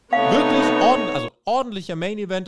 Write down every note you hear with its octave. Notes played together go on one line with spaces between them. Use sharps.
C3 A3 B3 D#4 C#5 F5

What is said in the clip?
Wirklich ordentlich, also ordentlicher Main Event.